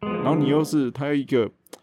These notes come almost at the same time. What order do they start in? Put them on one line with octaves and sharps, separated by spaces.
G#3 B3 F3 A#3 D3